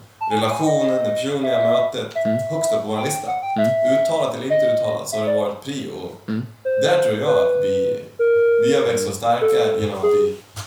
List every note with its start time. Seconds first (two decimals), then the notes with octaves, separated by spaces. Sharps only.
0.21 A5
0.31 G#5
0.42 G5
0.51 G#5
0.67 D#5
1.43 E5
2.15 E5
2.26 E5
2.97 G5
3.28 F#5
3.43 G5
3.58 E5
4.50 D#5
5.12 E5
5.27 D5
6.65 C5
7.27 B4
8.19 A#4
9.41 A4
10.03 G#4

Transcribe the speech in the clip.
relationen, det personliga mötet Mm. högst upp på vår lista. Mm. Uttalat eller inte uttalat så har det varit prio. Mm. Där tror jag att vi, vi har växt så starka genom att vi,